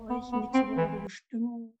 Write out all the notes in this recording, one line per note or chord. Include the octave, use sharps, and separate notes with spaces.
B3
B3
C4
E3